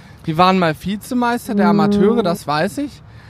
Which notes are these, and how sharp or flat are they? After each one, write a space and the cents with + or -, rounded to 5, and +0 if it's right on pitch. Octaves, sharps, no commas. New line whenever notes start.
G#3 -30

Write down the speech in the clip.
Die waren mal Vizemeister der Amateure, das weiß ich.